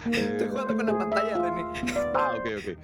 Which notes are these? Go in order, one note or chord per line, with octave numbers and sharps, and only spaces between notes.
A#3
G#3
C5
A3
G#4
E5
F4
B3
D5
C5